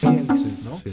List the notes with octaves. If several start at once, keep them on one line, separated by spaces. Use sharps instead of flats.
D3 D#3 G3 B3 C#4
B3 C#4 D4